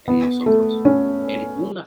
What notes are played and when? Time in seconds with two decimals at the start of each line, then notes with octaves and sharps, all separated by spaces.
0.08 B3
0.46 A3
0.85 C#4